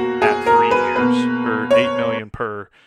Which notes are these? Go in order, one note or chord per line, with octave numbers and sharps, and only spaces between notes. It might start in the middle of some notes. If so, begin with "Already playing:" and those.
Already playing: B2 A#3 F#4
G#4
A#4
B4
B2 A#3 B4
C#5